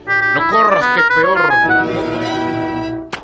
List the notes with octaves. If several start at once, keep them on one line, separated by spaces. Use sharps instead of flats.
G4
G4
E4
D#5
D5
B3
A#4
B4
C#5
F4
G#5
F#5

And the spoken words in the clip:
no corras, que es peor.